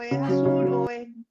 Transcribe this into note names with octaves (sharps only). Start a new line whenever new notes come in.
C#3
F#3 C#4
C#3
F#3 C#4